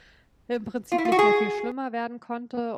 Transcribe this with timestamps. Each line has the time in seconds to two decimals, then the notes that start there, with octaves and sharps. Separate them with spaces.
0.92 F4
0.98 E4
1.05 F4
1.12 F#4
1.19 G#4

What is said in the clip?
im Prinzip nicht mehr viel schlimmer werden konnte.